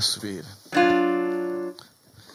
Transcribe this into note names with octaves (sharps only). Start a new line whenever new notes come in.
F#3 D4 F4